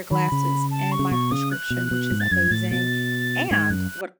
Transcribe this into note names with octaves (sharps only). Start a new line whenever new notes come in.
D#3 B5
C#3
A5
C#6
C#3
B2 C#6
C#3 D#6
F#6
B2
B2
G#2
A6
F#2 G#6
A2 A6
B2 A6
G#2 G#6
F#2 F#6